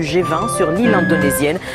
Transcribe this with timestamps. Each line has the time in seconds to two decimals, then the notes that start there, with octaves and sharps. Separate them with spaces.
0.22 C#3 F3 D6
0.54 D5
0.84 B2 F#3 D4 D#4 C5 G#6
1.08 C5